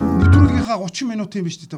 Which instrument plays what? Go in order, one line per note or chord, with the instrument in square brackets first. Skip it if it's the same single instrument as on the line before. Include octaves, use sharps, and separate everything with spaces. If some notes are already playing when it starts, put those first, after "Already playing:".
Already playing: [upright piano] F1 E2 C#3 G#3
[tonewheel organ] F2
F#2